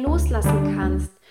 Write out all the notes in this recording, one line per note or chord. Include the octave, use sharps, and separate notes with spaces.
D2
D3 G3 D4
D2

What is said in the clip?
loslassen kannst,